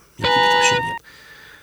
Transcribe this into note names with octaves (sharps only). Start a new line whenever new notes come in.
B4 G#5 A#5